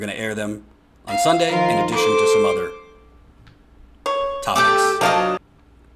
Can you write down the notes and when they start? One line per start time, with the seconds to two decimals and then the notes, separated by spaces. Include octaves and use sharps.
1.08 F5
1.50 D#3 F3 F4 A#4
1.92 A4 C5 D6
4.06 C#5
4.56 A3 G4 A4 D6 G6
5.01 F3 F#3 D4 D#5 F5 A5